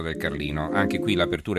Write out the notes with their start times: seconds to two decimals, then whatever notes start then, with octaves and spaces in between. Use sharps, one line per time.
0.14 F3 G#3 D4
0.41 D#3 D4
0.68 G#3 C4 F4 C5
0.95 D#3 F4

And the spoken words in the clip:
del Carlino. Anche qui l'apertura